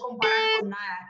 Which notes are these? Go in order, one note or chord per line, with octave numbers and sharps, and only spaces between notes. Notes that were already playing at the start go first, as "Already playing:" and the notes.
A4